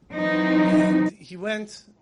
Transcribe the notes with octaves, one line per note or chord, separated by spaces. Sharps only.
E3 F#3 C4 D#4